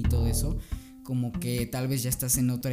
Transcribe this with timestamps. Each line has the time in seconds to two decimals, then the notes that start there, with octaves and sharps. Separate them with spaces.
0.04 D#1
0.72 C4
1.34 F3
1.58 G#3
2.12 C#4
2.34 B3